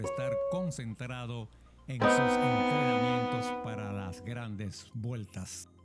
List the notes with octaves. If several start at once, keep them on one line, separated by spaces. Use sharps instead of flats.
C#5
B3 C4 D#4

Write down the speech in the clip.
estar concentrado en sus entrenamientos para las grandes vueltas.